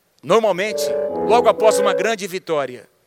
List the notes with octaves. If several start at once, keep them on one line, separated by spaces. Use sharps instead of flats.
G2 G#3 A4 A#4 C#5 D5
F2 B3 C4 E4 G4 G#4
C#4 B4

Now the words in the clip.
Normalmente, logo após uma grande vitória,